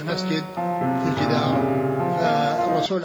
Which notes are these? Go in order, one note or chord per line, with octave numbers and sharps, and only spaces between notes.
F#3
F3
C3
C3
A#2
C3
C3
C#3
F3
A#3
F4
D#4